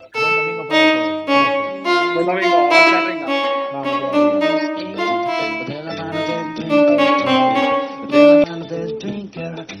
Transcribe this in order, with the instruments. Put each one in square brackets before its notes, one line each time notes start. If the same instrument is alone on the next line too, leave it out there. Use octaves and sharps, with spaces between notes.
[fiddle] A4
D#4
C#4
F4
F4
E4
C#4
C#4
D4
D#4
F4
E4
D#4
D4
C#4
C4
C#4
D4